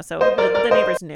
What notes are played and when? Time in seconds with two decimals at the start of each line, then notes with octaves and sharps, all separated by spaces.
0.21 C5 D#5
0.38 A#4 D5
0.54 A#4 D5
0.71 C5 D#5